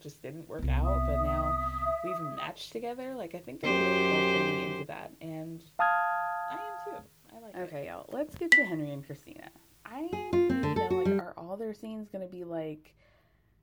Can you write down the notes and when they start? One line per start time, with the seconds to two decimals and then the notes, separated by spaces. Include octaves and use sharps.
0.58 C2 B3
0.84 E5 D#6
3.63 F#2 G4 C5
5.79 F5 A5 D#6 F6 G#6
8.52 B6
10.13 G#4
10.33 F4
10.49 C4
10.63 D3
10.76 A4
10.90 F#4
11.05 G3